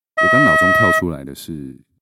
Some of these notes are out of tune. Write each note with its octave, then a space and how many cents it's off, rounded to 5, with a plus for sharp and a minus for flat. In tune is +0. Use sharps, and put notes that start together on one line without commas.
D#5 +45